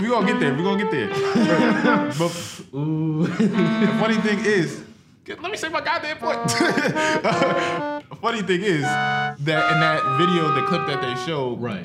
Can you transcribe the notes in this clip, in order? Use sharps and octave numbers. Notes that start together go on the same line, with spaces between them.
B3
A4
G4
D#4
D4
A3 A#3
A#3
D#4
E3 F4
D4
C#3 G#3 A4 F#5
F5 D#6
G4
F#4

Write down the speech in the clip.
we gonna get there, we gonna get there. but the funny thing is, let me say my goddamn point. the funny thing is that in that video, the clip that they showed, Right.